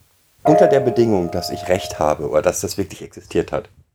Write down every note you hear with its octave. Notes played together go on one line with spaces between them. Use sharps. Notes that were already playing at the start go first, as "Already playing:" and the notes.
G#4 D5 D#5 F5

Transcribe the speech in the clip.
unter der Bedingung, dass ich Recht habe oder dass das wirklich existiert hat,